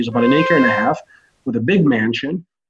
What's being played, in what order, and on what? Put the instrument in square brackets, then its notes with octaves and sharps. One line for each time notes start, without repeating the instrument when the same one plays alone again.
[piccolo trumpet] C5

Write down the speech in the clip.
It's about an acre and a half with a big mansion.